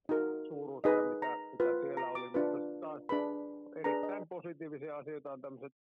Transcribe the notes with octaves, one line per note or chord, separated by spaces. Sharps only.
D#4 F#4 A#4
D#4 G#4 B4 D#5
A#5
F4 B4
A#5
D6
D4 F4 B4
D4 G#4 B4 B5
D4 G#4 B4 A#5
D#5